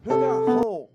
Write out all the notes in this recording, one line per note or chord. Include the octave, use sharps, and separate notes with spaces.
C3 A4
B3